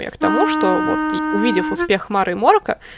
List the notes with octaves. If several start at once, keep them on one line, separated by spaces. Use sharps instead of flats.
D#4
F4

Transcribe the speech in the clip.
Я к тому, что вот увидев успех Мары и Морока,